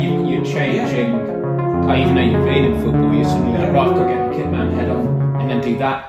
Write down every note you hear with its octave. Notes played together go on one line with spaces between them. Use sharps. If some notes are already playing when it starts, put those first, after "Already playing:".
Already playing: C#3 F3
D3
D3
C#3
F#3
A3
C#4
C#4
G#3
F3
C#3
F4
F2
C#3
F#3
F2
G#3
G#3
D2
D2
D3
F#2
F#3
F#2
F3
F3
F#4
B3
B3
D3
F2
A3
A3
F#3
C#3
C#3
C#3
C#3